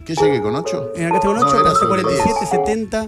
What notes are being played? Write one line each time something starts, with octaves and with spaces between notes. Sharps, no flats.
E4 G#4 C5 G#5
F#4 A4 C#5
F#4 A4 C#5 A5
C#6
D#6
F#4 A4 C#5 D#6
E6
D#6
F#4 A4 C#5 C#6
A5
G#5
C#4 G#4 C#5 F#5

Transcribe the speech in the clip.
¿Qué llegué con 8? En acá No, 8, era pasé a sobre 47, 10. 70.